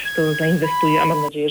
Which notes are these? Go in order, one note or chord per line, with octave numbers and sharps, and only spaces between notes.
G#6
B5